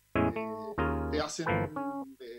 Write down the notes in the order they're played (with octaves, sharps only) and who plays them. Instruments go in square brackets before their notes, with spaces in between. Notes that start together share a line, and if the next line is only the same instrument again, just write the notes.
[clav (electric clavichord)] E2 A2 G#3 C#4 E5 G#5
A3
D#2 C#4 F4 G#4 A#4
G1 F3 A#3 A4 B4 G5
C#4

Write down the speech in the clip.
eh, te hacen